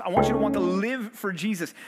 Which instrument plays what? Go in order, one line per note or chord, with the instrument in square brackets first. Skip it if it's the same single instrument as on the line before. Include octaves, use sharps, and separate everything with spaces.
[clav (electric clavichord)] C#2 [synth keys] A3 C#4 D#4 [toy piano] G5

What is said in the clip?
I want you to want to live for Jesus.